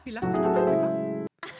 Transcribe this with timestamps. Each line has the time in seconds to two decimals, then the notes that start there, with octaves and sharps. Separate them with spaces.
0.22 A2 F#3 A3 F#4
0.33 E4 G#4
0.44 F#4 A4
0.56 G#4 C5
0.67 C#3 G#3 E4